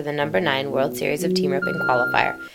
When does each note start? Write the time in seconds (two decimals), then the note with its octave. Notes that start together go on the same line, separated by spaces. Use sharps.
0.21 A2
0.69 B2
1.19 F#3
1.62 C2 F6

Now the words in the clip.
the number 9 World Series of Team Roping qualifier